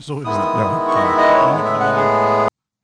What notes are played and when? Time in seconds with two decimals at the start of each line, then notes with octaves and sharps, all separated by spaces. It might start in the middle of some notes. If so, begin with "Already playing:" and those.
0.25 D#3 G#3 B3 E4 D#6
0.88 C#6
0.96 D#5
1.03 E5
1.18 D#5
1.29 B4
1.34 C#5
1.49 A2 G#3 B3
1.64 E5
1.80 F#5
1.96 G#4